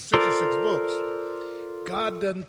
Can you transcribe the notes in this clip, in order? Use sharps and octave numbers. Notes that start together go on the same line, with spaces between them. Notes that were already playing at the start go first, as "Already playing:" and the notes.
F4 A4 A#4 C5 D5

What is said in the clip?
66 books, God doesn't